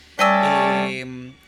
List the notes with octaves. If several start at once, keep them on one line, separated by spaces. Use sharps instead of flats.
G3 A3 C#4 D5 D#5 G#5 A5 E6